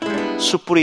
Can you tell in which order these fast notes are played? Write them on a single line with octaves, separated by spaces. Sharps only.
E4 G#3 G3 D4 B3